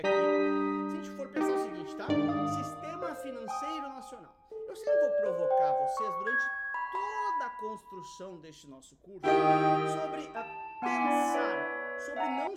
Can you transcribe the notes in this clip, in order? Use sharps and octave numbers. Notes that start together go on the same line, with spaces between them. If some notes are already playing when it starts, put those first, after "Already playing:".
G3 D4 A#5 D#6 G6 B6
D#4 G4
G#2 D#3 D4 D5
F5 D#6
C5
G5 G#5 D#6
A4
D5
C5
G5
C#6
G#6
B5
B5
D#3 E4 G4 D#5 G5
A5
B3 F#5 G#5 C6 D6 B6
D4 E4 D5 B5
B4 C#5 E5
E5 F#5 G#5 A#5